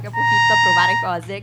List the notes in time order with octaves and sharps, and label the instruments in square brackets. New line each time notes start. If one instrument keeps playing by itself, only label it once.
[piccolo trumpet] A#5